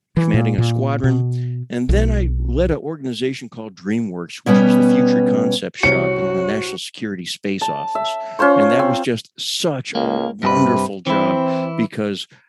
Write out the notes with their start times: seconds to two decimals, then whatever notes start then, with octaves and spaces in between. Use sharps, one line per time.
0.17 E3
0.34 A#2
0.58 A#2
1.04 B2
1.89 B1
4.46 B2 G3 B3 C#4
5.83 C2 F#4 C#5 C#7
7.61 A5
7.95 E5
8.39 C#4 F4 C5 C#6
8.79 C4
9.95 C#2 A#3
10.43 G2 C3 G#4 B4
11.07 E3 C4 E4